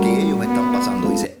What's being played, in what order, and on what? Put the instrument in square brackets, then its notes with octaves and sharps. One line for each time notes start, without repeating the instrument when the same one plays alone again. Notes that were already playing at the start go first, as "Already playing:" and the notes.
Already playing: [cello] G3 [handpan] A3 C#4 F#4 A#4
[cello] B3
[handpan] G#3 C4 F4 A4